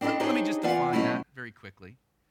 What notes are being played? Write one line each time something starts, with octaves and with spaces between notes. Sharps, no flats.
C4 D4 E4 A4 D#5
D4 D#4 G4 G#4 C5 C#5
E2 F4 D5 F5 F#5 G#5
B2 F#3 A3 C#4 E4